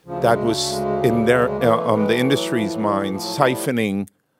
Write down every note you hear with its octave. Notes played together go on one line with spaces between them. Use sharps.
D2 C#3 F3
F#3
G#3
A3
A3
G#3
G#3
G3
F#3
G#3
A2 E3 A#3
A3
A3
G#3
A3
A3
F#3
F3
F#3
F#3
A3
A2 F3
F#3
G3